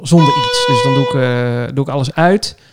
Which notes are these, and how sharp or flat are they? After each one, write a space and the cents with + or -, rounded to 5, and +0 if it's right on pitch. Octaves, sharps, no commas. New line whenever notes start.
B4 -5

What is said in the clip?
zonder iets. Dus dan doe ik, eh, doe ik alles uit.